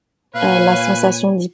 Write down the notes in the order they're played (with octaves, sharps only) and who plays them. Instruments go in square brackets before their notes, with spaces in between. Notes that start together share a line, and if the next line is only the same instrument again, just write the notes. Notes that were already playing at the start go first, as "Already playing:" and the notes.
[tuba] A#2 [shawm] B4 [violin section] C#5 G#5 [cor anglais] F5